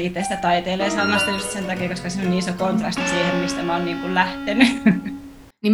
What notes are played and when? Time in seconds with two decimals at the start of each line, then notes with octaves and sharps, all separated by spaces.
0.18 G5
0.79 A#3 D#4 E4
0.98 G2 F6
1.14 D5 B5 F#6 F7
1.38 B3 F#4 G#4
1.62 D4 F#4
1.76 C#3 B3
2.22 F4 A4
2.58 D#2 A3 A#3
2.98 C#4 A5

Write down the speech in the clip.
itsestä taiteilijasanasta just sen takia, koska se on niin iso kontrasti siihen, mistä mä oon niin kuin lähtenyt. Niin